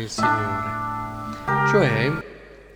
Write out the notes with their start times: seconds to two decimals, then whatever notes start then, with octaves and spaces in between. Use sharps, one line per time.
0.18 A2 D4 E5
1.47 C#2 G4 A#4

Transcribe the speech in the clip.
il Signore, cioè